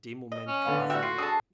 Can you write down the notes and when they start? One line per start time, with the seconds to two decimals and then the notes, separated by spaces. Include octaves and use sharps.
0.32 D#5
0.48 C#4
0.65 D3 B3 F5
0.90 G3 F#4 G4 E5
1.03 F4 C7
1.18 D3 G#4 A5 D#6